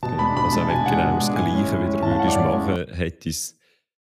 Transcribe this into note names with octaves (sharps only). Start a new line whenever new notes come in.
B2 A5
G#3 D4 B5
B2 B5
G#3 D4 A5
B2 G#5
G#3 D4 F#5
B2
G#3 D4
A2 G#5
G#3 C#4
A2
G#3 C#4
A2 A5
F5
G#3 C#4 F#5
D5
A2 C#5
G#3 C#4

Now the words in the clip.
Genau. Also wenn du genau das. Gleiche wieder würdest machen, hätte es